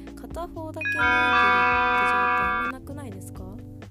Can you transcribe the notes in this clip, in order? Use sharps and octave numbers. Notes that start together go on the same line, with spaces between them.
G#6 D#7
B3 F6 G6 C#7
D6 G#6